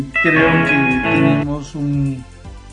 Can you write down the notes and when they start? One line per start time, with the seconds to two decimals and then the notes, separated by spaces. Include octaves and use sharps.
0.16 E5
0.26 D#5
0.35 E2 C#3 E3 G#3 C#4 C#5
0.69 G#5
1.03 A2 E3 A3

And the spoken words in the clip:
creo que tenemos un,